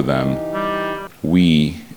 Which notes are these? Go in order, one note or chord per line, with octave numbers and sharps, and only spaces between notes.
E3 D#4 G4
G3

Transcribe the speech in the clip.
them, we